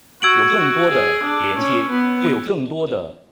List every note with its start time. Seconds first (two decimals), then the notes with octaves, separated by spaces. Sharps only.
0.22 F#4 E6 G#6 D7 F#7
0.56 F#4
0.90 G#4
1.24 D4
1.57 C#4
1.90 B3